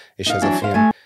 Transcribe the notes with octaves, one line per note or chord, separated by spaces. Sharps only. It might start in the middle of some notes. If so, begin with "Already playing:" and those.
D#4 F5
E3 F#3 D4
C5 F5
A3 G#5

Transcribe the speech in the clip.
és ez a film.